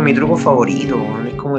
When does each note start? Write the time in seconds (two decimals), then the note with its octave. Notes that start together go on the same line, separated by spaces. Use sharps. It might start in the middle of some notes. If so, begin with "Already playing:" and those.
Already playing: A#2 C#3 F#3 A#3 C#4
0.24 C#3
0.65 D3 G3 C#4 G4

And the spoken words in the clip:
mi truco favorito, es como